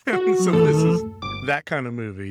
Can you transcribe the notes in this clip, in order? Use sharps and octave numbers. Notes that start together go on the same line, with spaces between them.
F#4
D#1 F#2 A3 A4
G1 D6